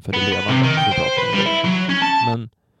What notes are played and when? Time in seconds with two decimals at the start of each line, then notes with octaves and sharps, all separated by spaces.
0.14 B3
0.33 B4
0.49 C3
0.64 D#3
0.78 G5
0.93 C5
1.18 B4
1.34 G3
1.47 E4
1.65 F#3
1.90 C#4
2.02 A5